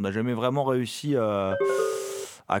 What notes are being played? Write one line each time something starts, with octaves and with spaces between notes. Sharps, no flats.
C#5
G4
C5
A4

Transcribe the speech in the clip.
n'a jamais vraiment réussi à, à